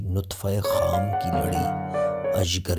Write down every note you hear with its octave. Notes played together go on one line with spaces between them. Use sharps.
C#5
D5
F5
F#5
F#2 D3 F5
F#5
F5
D5
C#5